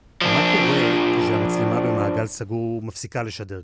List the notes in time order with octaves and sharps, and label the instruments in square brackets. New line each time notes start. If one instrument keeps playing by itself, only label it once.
[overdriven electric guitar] F3 D4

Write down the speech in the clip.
מה קורה כשהמצלמה במעגל סגור מפסיקה לשדר?